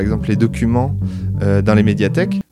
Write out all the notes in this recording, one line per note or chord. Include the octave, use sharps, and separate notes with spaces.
C#2 F#3
E3
C#3 F#3
C#3 F#3
C#2
G1
G1
F#2 F#3
G1
D3
G1
G1 G3
D3 F#3
B2 D3
E3
A#3
G3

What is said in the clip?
exemple les documents euh, dans les médiathèques?